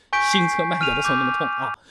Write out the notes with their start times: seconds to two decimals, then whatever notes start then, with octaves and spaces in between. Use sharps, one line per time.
0.13 G#5 C#6 G6 B6 D7
0.33 C7
0.81 F6 D#7 F7
1.05 D6 G6